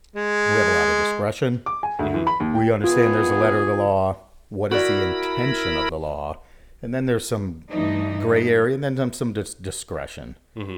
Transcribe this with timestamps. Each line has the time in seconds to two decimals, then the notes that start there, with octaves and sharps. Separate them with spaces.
0.16 G#3
1.66 D6
1.83 G#5
1.99 D2
2.14 E3
2.27 B5
2.40 D#2
2.55 G5
2.84 D#3 E3 B3 F4 G#4
4.71 E4 F#4 A#4 D5 B5
7.69 G2 E3 A3 D4 D#4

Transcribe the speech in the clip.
we have a lot of discretion. We understand there's a letter of the law. What is the intention of the law? And then there's some gray area, and then some some dis- discretion.